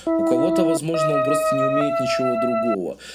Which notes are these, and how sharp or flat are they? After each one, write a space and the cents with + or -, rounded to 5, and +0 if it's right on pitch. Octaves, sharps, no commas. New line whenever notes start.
E4 -10
D#5 +25
E5 +20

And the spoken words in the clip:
У кого-то, возможно, он просто не умеет ничего другого.